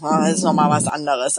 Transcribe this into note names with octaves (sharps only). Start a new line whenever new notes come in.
F3
F#3
F3
E3
F3
A#2